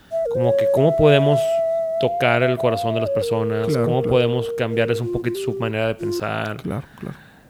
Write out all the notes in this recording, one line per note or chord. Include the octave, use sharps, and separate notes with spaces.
E5
A#4
C5
C#5
E5
F5
E5
E5
E5
F5
E5
C#5
A#4
A#4
F4
F4
G4
F4